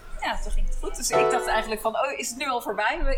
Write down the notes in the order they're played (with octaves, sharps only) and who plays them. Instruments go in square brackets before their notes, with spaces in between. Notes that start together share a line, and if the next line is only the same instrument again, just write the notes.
[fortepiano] F#4 A4 B4 E5 F#5